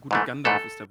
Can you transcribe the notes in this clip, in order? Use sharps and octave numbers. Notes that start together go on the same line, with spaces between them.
G#2 E3 A3
G#2 E3 A3 A4